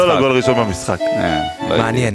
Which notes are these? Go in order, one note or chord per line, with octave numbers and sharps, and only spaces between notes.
C4 F#4 A4 E5
D#4 A4 E5
F#5
C#4 E4 G#4 A5